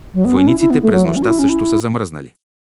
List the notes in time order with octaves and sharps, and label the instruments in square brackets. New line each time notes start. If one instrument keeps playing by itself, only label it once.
[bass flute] F#3
B3
C#4
E4
E4
B3
A3
F#3
E3
C#4
F#4
E4
C#4
E4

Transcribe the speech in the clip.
Войниците през нощта също са замръзнали.